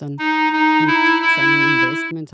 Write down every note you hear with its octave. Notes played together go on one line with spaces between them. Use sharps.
D#4
D#4
E4
E4